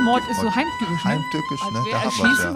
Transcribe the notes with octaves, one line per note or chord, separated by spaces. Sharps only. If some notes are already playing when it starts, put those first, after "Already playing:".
Already playing: B5 F#6
A#5
B5
C6
F#6